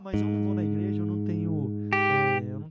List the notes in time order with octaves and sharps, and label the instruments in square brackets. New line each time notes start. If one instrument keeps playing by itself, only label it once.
[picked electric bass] G#2
[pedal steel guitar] G4